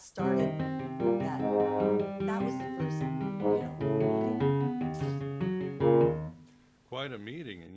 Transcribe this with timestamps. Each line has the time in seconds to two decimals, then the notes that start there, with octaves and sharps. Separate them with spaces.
0.19 C3 G3
0.39 D#3
0.59 C4
0.79 C3
1.00 A#2 G3
1.20 C3
1.39 G#2 C4
1.60 C4
1.80 G3
1.99 G3
2.20 G3
2.40 C3
2.60 C4
2.80 D#3
3.01 C3
3.21 G3
3.40 G#2 B3
3.61 D#2
3.80 A2 C#3
4.00 F#3
4.21 B3
4.40 C#3
4.60 B3
4.81 D#2
5.00 C#3
5.20 C#3
5.41 F#3
5.60 C#3
5.80 A#2 C#3
6.01 D#2